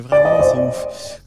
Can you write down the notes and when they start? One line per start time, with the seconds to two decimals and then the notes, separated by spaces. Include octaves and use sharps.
0.12 D5
0.25 D#5
0.39 C5 D5